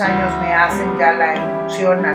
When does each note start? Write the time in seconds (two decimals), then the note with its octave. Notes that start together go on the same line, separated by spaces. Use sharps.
0.04 D2 C#3 E3
0.69 C#2 C#3 G3 B3
1.33 E3 G3 C#4 E4 G4
1.98 G3 D4